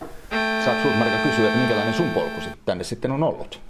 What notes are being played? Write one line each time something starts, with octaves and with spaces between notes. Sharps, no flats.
A3 G5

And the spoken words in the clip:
Saako sinulta Marika kysyä, että minkälainen sun polkusi tänne sitten on ollut?